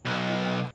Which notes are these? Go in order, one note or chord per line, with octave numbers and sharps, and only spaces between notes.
B1